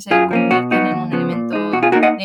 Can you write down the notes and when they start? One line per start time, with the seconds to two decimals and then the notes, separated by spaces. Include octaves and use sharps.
0.10 F#2 F4 G#4
0.31 F3 A#3 C#4
0.51 B2 F#4
0.71 F#3 B3 D#4 F#4
0.92 D#2
1.12 C#3 F3 B3
1.32 A#2
1.53 G#3 D#4
1.73 B2 F#4
1.83 F4 G#4
1.92 A#3 D#4 F#4 A#4
2.03 D#5 F#5